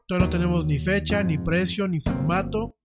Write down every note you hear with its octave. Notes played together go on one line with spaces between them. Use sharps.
D#2 D#3 F3 F#3
F2 G#2
G1 F#3 A#3 C4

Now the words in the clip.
Todavía no tenemos ni fecha, ni precio, ni formato.